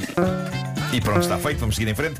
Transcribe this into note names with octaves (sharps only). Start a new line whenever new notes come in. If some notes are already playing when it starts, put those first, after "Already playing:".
F3
F#3
F3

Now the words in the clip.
E pronto, está feito, vamos seguir em frente.